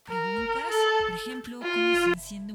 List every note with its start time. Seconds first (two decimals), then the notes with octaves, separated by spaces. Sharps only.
0.09 A#4
0.70 A4
1.62 F4